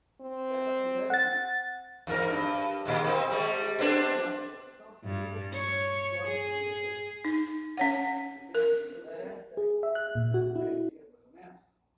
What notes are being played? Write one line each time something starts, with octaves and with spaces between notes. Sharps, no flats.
C4
F#5 A6
E2 G#2 A#4
G2
A#2 D#3 G#3
A#3 C4
G3 G#3
B3 C4 D4
G2
C#5
G#4
D#4
C#4 C#5 F#5
A#4
G#4
E5
F#6
A#2
F#4
E4